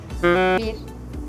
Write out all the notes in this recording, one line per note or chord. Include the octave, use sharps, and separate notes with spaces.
F3
F#3